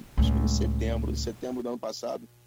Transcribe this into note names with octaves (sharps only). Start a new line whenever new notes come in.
C#2 A2